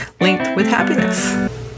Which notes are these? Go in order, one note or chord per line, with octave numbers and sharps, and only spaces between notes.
D4 F#4
C4 E4
A3 C4
G3 B3
F#3 A3
G3 B3